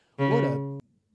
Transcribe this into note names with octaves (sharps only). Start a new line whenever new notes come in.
C#3